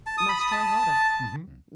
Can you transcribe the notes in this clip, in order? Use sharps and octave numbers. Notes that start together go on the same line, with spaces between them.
A5
D#6
B5
D#6
A5